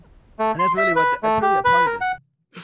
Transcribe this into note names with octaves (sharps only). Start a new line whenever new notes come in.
A3
C6
E5
B4
A3
G4
B4
A#4
F#5